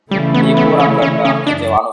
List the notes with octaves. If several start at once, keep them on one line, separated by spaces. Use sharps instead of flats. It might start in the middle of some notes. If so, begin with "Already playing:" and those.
C#3 E3 G3 A3 E4
B3
B3
C#4
C#4
C#4
F#2 D4